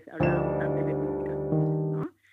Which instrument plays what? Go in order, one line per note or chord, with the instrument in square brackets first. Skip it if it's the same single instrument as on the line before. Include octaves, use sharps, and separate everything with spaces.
[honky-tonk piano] D2 F3 E7 [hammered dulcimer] G2 D3 D#3
[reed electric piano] D#3